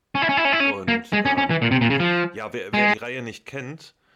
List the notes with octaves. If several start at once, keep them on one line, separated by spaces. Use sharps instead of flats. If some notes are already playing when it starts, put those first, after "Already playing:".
C#4
E4
C#4
E4
C#4
E4
C#4
A#3
G#3
C#4
C#4
E3
A#2
C3
A#2
C#3
F3
G#3